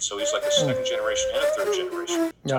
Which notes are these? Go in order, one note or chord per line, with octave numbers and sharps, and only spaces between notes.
D5
D#5
D5
C5
C#5
D5
D#5
D5
G#4
F#4
F4
F4
E4